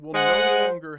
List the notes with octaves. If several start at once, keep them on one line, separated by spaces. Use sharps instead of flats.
G#3 C5 F#5